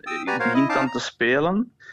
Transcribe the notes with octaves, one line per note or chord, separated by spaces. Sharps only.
G5 D#6 E6
F#4 G4 B4 D5 G#5 A#5
F#4 A#4 C5 C#5 F5
E4 D#5
C#4 D#4 F5 A5 D6
A#5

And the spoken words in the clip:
begint dan te spelen.